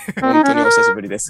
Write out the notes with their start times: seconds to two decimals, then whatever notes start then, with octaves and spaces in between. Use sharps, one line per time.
0.22 C4
0.33 D#4
0.44 C#4
0.54 D4
0.65 A#4